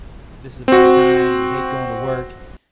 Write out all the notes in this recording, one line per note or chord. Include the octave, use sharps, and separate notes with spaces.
C4 F#4